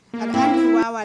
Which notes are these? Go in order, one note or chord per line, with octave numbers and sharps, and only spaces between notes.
A#3
C4 E4
E4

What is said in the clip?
aɗa anndi wawa